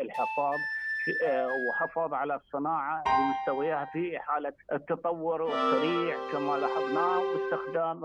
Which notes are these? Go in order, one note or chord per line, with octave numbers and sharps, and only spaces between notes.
A5
A6
F5
G#6
G5 A#5 C6
C4 A#4 D5 E5
G4 C5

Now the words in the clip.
الحفاظ آه، وحفاظ على الصناعه بمستوياها في حالة التطور السريع كما لاحظناه واستخدام